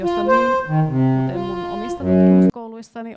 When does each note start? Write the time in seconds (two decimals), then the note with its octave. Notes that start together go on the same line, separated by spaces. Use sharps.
0.04 F4
0.27 C5
0.67 D#3
0.88 C3
1.34 F4
1.98 F#2